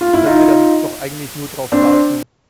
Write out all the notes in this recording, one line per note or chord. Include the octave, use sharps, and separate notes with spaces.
F4
E4
D#4 F4
C4 D4